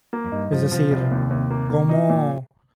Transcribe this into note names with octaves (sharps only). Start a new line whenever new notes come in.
A#3
F2
G2 D#4
G2 F3
C3 F3
C2 C3
D#2
D#2
A#3
A#3
F3 D#4
A#2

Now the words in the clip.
Es decir, cómo,